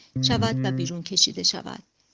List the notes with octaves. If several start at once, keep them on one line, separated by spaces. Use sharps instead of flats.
C3
G2
G#2
A#2
C3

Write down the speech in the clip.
شود و بیرون کشیده شود.